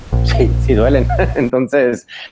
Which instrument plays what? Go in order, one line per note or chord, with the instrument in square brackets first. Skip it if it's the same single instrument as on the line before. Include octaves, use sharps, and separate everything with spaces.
[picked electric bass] A#1